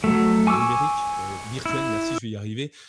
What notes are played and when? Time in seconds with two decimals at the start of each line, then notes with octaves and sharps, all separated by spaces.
0.04 F#3 A3
0.47 G#5 C#6 D6 E6
1.66 E4